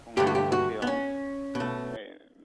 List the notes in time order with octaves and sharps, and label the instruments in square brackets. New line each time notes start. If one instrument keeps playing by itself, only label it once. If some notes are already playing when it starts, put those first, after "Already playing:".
[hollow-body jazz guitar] G2 D3 A3 G4
F#4
G4
F#4
B3
C#4
B2
A3